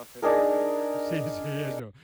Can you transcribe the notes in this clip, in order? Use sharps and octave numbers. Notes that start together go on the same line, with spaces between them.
D4 D#4 G#4 A#4